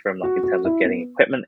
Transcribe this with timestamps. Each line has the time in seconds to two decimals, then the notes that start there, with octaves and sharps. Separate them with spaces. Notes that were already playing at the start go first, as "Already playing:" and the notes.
0.24 F#4
0.43 F#4
0.65 E4
0.84 B3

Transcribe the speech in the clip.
from like in terms of getting equipment